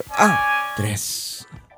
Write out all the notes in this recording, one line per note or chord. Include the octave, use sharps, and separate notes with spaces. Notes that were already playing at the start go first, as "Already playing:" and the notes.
C#4 D5 G#5